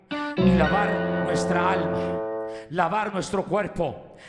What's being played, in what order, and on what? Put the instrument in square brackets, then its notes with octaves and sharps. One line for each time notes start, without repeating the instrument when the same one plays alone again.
[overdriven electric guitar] D4
[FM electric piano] C2 F#3 [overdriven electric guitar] E4 C5
[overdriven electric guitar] F2 [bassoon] A2 [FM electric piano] F#6 A#6